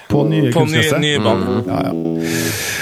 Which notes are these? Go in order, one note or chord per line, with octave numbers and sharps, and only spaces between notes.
G#2
A2
G#2
A#2
B2
F#2
F#2
E2
E2